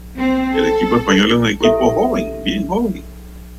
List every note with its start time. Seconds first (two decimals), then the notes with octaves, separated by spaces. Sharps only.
0.18 C4
0.54 A4
1.61 E4 G4 A4 E5